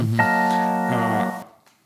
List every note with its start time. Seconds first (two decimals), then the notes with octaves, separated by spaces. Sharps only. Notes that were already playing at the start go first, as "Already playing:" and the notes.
0.19 F#3 A#3 D#5 A5 F6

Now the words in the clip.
Угу. А,